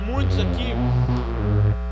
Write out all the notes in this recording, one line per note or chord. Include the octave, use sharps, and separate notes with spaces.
F#2
F2
A#2
B2
B2
A#2
G#2